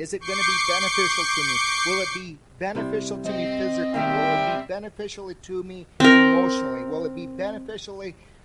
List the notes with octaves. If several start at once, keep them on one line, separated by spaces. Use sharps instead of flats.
C#6 D6 G6 C7 C#7
C3 G3 E4
C4 D#5
D#3 G3 A#3 D#4 E5 G5
C4 A#4